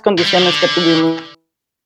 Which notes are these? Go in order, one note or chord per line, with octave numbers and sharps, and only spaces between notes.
G#2
G3
F3
D3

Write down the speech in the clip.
condiciones que tuvimos